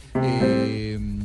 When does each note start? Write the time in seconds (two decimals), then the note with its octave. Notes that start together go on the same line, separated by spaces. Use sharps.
0.15 C3
0.40 G3 C4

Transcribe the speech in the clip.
eh,